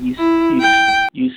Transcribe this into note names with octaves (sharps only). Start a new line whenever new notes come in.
E4
G5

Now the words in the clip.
you you you